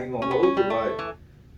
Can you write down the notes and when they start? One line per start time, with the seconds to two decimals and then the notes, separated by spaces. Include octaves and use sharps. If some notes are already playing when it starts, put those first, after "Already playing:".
0.22 C#4
0.31 B3
0.43 C#4
0.57 G3
0.70 A3
0.99 E3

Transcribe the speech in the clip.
ain't gonna hold you like,